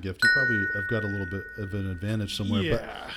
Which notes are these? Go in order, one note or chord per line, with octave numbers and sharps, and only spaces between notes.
F#6 A#6